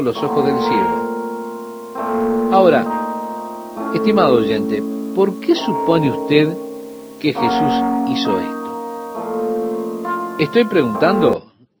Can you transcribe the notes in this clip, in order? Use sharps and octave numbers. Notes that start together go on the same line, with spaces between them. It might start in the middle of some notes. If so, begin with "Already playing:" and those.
A#2 F#3 A3 C4 C#5
C5
A#4
A#2 A3 C4
D#4
A2 A3 C#4
C3 D#3 A3 C#4
C#3 F#3 A#3 C#4
D#4
A#2 F3 A3
F4
A#2 A3 C4